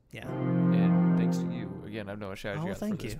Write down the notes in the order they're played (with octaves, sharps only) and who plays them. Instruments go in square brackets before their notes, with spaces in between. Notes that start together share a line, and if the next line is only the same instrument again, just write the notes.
[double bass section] C3 D#3 F3